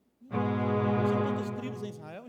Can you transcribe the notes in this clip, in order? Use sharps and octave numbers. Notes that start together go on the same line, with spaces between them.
G#2 B2 G#3